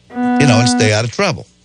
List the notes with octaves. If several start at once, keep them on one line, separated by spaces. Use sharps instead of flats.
B3